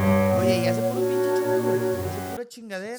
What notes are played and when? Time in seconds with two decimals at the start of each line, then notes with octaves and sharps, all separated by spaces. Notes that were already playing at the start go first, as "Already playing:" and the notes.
Already playing: G2 A#4 C#5 F#5
0.36 A#2
0.90 D4 F#4 A#4 C#5
1.43 A#2
1.96 F#2 G4 B4 F#5